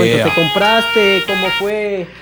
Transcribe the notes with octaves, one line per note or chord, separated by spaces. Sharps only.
G#4
A#4
G#4
A#4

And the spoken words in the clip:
cuéntanos, ¿te compraste? ¿Cómo fue?